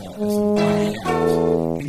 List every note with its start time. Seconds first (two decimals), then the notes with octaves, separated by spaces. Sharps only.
0.18 G#3
0.56 D#3 E5
1.05 E2 F4 A4